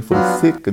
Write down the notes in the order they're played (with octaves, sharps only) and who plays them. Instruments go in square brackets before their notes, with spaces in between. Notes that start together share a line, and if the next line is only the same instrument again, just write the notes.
[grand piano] F#3 [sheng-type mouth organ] B3 D4 F4